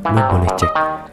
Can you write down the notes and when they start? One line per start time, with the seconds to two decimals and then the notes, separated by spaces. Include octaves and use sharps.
0.05 E3
0.17 C3
0.30 E2
0.47 F#2
0.62 D#5
0.75 D#3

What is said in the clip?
Lo boleh cek.